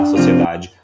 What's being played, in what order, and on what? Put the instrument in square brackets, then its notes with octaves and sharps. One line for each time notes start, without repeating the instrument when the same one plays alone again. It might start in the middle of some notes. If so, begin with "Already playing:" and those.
Already playing: [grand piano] D4
[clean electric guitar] C3 F3 C4 F4